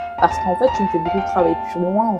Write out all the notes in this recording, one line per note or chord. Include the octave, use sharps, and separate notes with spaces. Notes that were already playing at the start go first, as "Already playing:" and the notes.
Already playing: F5
A#5
A5
A#5
A5
F5
G5
A5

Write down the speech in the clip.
parce qu'en fait, tu me fais beaucoup travailler plus loin, en